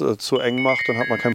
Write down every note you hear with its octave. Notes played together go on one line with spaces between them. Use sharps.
F#7
C#7
C7
A#6
G#6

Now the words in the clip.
äh, zu eng macht, dann hat man kein